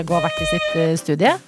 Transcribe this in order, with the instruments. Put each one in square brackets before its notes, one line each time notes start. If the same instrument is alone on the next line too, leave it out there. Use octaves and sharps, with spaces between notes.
[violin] D#5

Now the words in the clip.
gå hvert til sitt eh, studie.